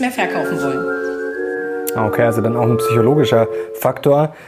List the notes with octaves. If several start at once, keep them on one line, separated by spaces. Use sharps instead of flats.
C#4 F#4 A4 C5 G#6
G6
F6
E6
F6
G6
F#6
G6
D4 F#4 A#4 G#6
G6
G6
F#6
F6
D6
F4 A4 C#5
E6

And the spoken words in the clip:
mehr verkaufen wollen. Okay, also dann auch ein psychologischer Faktor.